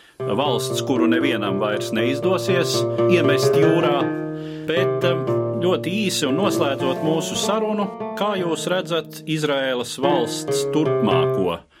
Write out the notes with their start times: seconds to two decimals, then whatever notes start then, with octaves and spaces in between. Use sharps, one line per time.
0.20 C3
0.45 C3
0.70 A#2
0.96 A2
1.21 A#2
1.46 C3
1.72 A#2
1.97 A#2
2.22 A#2
2.48 C3
2.74 A#2
2.98 A#2
3.24 C3
3.43 C#3
3.54 C#3
3.62 D#3
3.81 F3
4.00 D#3
4.77 C3
5.02 C3
5.27 A#2
6.29 C3
6.42 A2
6.54 A#2
6.80 F3
6.96 A3
7.05 F#3
7.35 A#3
7.43 A3
7.81 A#3
8.00 A3
8.38 D#3
10.03 F3
10.10 D#3
10.48 C#3
10.85 C3
11.11 C3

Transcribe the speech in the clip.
valsts, kuru nevienam vairs neizdosies iemest jūrā. Bet um, ļoti īsi un noslēdzot mūsu sarunu, kā jūs redzat Izraēlas valsts turpmāko